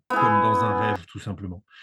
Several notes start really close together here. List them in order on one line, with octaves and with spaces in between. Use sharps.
B3 E4 G#4